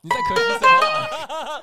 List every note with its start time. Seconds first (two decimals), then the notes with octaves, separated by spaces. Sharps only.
0.11 B5
0.36 A#4
0.63 C5
0.81 D#5